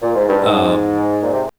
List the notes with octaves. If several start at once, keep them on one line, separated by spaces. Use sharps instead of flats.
A#2
G#2
G2
G#2
A#2
C3